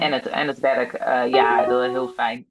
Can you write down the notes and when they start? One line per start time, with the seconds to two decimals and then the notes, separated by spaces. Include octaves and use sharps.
1.33 G4
1.42 A4
1.50 F#4
1.59 D#5
1.67 F#4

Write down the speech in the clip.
En, het, en het werk, uh, ja, dat is heel fijn.